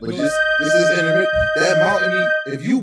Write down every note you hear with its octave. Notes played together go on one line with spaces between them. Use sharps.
D#5 G6